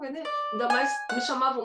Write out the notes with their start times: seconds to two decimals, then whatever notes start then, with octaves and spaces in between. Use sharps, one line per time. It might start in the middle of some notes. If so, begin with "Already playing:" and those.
0.25 D5
0.70 G#5
1.09 F#5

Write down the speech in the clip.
né? ainda mais, me chamavam